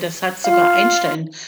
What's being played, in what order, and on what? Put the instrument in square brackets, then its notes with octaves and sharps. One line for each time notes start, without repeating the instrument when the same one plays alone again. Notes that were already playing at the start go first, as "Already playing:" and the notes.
[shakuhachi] F4 [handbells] F5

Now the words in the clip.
Das hat sogar Einstein